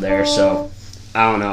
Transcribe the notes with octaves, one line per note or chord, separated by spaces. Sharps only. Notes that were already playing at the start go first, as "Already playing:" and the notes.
D4